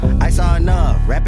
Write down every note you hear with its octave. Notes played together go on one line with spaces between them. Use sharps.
C2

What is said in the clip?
I saw enough, wrap